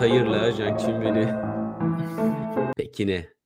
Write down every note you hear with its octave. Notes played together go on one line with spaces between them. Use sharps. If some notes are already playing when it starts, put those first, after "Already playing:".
Already playing: C#2 C3
G#4 C5
F#3 A4 C#5
A1 D#5
C#5
C5 D#5
A2 C5 D#5
A1
E3
A3
C3 G#4 C5